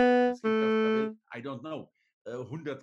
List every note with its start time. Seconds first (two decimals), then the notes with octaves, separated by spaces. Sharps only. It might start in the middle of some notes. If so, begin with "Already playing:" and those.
Already playing: B3
0.45 A3